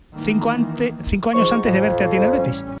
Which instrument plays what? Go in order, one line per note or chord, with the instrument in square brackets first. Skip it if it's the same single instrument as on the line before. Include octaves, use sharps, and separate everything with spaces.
[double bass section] D#3 E3 A#3
[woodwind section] G#2 C#6 [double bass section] F3
[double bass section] A1 [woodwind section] F2
[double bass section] A1 G3 C#4